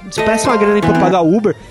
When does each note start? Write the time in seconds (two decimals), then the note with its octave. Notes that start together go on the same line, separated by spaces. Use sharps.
0.18 A3 D#5
0.45 C5 F5
0.82 E3 B3
0.95 C4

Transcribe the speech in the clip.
prestam uma grana aí pra pagar o Uber?